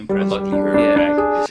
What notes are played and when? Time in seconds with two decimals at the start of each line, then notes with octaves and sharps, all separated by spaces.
0.09 G3
0.31 G3
0.52 D4
0.74 D4
0.96 D4
1.18 G#4